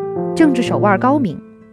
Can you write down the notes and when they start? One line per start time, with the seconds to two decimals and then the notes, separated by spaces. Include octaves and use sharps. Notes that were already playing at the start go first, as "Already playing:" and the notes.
Already playing: G4
0.16 F3
0.41 F3
0.66 A#2
0.92 A#2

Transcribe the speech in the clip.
政治手腕高明，